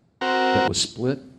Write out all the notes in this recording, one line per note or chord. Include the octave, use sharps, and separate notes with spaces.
C4 F#4 A#4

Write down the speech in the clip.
that was split